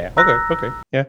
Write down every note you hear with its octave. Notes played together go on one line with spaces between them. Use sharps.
A#5 E6 F#6 A#6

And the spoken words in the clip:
yeah. Okay. Okay. Yeah.